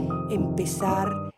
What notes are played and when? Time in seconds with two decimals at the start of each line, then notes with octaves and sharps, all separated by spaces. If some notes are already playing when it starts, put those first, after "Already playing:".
Already playing: F2 C3 D#3
0.10 D#6
0.36 F2 C3 D#3
0.80 D6
0.88 G2 D#3 D#6
1.05 D#6